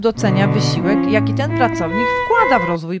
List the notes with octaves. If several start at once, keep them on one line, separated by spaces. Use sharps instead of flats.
B2 D3
F3 C#4
A2
E4
B4
B4 C5